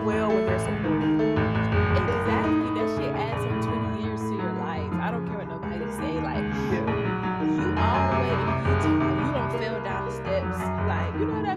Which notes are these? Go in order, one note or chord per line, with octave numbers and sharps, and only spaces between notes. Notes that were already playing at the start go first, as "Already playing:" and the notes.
Already playing: A2
A1
A3
A1
C#2
D#3
D#3
A3
A1
A1
F#1
F#1
A#3
A2
D#4
D#4
A3
C#3
A#1
A#1
A2
A2
A2
A2
A2
F#3
A#3
F#1
F3
C#3
C2
C2
C#2
A#3
D#2
D#2
C#2
C#3
A2
A#1
F#3
F#3
D#3
F1
F#2
F#2
C3
C2
C3
F#1
D#3
C3
C2
C2
A#3
A#3
C2
A#3
F2
F#3
F#2
F#1
F2
D#3
A2